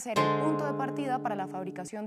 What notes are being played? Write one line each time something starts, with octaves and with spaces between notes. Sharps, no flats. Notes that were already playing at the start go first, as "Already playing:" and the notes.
D3 G#3 C5 C6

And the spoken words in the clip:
ser el punto de partida para la fabricación